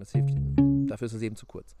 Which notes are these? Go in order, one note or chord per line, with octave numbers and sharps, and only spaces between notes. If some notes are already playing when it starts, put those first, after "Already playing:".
C#3
C#2
C#3 C#4